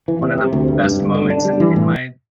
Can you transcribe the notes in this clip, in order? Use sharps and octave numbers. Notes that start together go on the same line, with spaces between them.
E3
C3
C3
D2
G2
G2
G1
D3
D4
G3
E3
A2